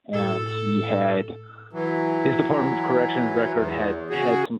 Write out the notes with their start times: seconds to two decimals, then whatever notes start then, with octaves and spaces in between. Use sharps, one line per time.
0.13 A2 A4
1.73 E3 F#3
3.53 E2
4.10 C#3 F#4 G#4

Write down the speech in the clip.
And he had his department of corrections record had had some